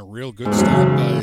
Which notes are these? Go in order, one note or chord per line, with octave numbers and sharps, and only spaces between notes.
G#2
E2
F#2
E3
C#3